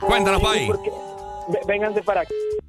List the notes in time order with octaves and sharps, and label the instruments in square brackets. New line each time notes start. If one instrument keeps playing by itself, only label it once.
[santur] G3 G#4 A5 B5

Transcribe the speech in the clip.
Cuéntanos, Sí, Pai. Vénganse para aquí.